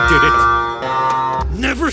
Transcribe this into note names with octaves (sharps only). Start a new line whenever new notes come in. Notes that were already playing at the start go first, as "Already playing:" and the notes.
Already playing: A#2
C3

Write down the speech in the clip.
did it. Never